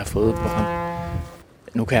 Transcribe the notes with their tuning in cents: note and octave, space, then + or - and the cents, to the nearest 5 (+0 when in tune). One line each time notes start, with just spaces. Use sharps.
F3 -35